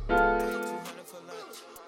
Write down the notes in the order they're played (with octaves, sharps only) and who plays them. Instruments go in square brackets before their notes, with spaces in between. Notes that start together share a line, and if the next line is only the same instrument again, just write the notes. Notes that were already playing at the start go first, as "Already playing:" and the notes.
[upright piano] G#3 B3 F4 A4